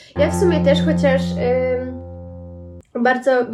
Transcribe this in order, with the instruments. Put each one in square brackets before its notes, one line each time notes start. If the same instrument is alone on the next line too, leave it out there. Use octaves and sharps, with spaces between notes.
[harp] F2 F3 F4 A4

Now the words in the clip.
Ja w sumie też, chociaż ym, bardzo,